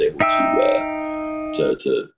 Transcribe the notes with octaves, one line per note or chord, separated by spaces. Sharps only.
D#4 E5 G5 E6